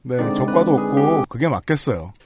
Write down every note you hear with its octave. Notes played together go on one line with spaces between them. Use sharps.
D3 G#3 C4 D#4 D5
B4
G#4
G4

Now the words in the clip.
네, 전과도 없고 그게 맞겠어요.